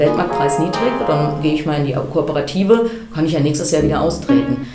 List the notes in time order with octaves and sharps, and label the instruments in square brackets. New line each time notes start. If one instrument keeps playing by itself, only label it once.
[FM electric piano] A#3 F4 F#4 [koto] B3 [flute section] G#5
[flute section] G#4 F5 A#5 [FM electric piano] C#5 E5 G#5
[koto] G#3 C4 G4 [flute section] A#5
[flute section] F5
[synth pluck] C#2
C#4